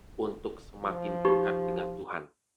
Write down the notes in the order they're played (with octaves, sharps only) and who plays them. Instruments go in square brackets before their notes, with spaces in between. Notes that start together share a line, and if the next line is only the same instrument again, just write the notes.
[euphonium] F3
[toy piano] D#4 G4 C#6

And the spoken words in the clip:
untuk semakin dekat dengan Tuhan.